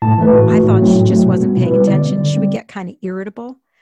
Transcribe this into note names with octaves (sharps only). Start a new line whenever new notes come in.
A2 A5
E3 A3 B4
A2 F#4
E3 A3
A2
F#3 A3 C4
A2
F#3 A3 C4
B2
G3 B3
B2 E4
B4
G3 B3
D3 D5
G3 C4
D3
G3 C4